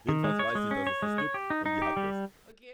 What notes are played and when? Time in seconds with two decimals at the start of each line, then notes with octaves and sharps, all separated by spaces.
0.09 D#3
0.24 G#3
0.39 C#5
0.55 G#3
0.71 C#4
0.87 C#5
1.02 G#3
1.18 C#5
1.34 G4
1.50 D#4
1.66 D#4
1.82 G4
1.97 G3